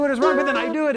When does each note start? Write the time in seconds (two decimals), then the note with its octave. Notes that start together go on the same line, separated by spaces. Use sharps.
0.22 F#4 C#5
0.55 E4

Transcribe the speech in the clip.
what is wrong, but then I do it.